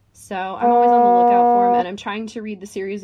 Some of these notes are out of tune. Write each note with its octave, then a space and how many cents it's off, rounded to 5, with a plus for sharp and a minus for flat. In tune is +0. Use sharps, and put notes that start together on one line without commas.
B3 -45